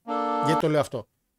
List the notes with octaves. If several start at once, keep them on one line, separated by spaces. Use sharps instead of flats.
A#3 D4 A4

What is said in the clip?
Γιατί το λέω αυτό.